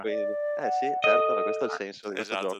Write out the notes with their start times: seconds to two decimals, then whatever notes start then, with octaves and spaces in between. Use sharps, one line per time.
0.07 D5
0.63 F#5
1.04 A4 D#5